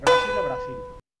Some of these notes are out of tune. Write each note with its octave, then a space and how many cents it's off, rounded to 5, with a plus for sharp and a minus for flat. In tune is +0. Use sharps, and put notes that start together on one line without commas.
B4 +20